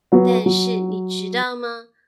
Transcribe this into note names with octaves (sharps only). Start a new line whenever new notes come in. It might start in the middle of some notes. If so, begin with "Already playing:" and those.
F#3 B3
F#3